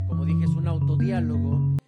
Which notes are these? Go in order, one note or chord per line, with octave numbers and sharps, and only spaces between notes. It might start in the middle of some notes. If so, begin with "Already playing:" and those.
Already playing: F#2
E3
E3
C#3
F#2
C#3
A#3
F#2
F#2
C#3